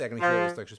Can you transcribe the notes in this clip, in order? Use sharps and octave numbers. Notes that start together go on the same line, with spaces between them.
F3